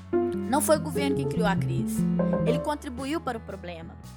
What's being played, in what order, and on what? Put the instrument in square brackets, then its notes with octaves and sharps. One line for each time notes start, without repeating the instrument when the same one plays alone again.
[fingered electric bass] B3 [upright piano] F4
[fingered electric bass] G3
G#3
E3
[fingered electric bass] F#3 [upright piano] G#4
[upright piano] G#4
[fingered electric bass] C#3
[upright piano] A4
[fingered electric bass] F3
C3
A3
F3
[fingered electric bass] G#3 [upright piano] C5
[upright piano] C5
[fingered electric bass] E3
[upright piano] D5